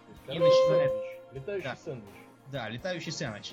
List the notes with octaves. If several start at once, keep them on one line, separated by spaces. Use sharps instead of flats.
C5